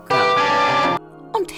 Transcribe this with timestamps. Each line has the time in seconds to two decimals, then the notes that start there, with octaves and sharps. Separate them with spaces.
0.11 G4 B4 E5 D6
0.37 C#4 D4
0.55 D6
0.69 C3
0.83 F2 C3 F4